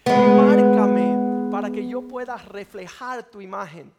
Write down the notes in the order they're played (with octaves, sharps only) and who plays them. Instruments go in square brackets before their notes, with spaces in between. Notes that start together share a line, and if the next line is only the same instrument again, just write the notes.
[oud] G#3 B3